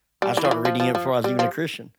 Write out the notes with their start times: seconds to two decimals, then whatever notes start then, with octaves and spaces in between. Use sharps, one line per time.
0.22 G3
0.37 E3
0.45 F3
0.51 E3
0.65 F3
0.80 F3
0.95 F3
1.24 G3
1.39 F3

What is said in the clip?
I started reading it before I was even a Christian.